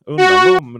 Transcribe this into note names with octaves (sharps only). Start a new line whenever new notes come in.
F#4